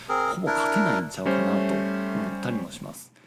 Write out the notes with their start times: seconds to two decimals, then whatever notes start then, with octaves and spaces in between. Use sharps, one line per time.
0.09 C4 G#4 A#4
0.46 D4 E4 A#4
1.25 G3 A3 C#4 C5